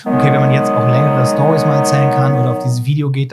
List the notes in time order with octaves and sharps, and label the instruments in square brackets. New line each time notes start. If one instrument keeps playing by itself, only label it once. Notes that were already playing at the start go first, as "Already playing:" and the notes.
[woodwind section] D#3 F#3 B3 [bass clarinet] G#3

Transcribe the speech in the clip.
Okay, wenn man jetzt auch längere Stories mal erzählen kann oder auf dieses Video geht,